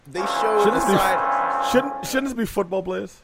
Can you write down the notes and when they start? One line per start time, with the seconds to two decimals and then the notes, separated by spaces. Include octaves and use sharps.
0.17 E2 G2 F3 A3 C#4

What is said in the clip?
they showed Shouldn't a this be side. shouldn't shouldn't this be football players?